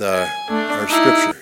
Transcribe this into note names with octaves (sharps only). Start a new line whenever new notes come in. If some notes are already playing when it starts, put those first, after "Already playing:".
G#5
A3 D4
D#4 E4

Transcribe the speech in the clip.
uh, our scripture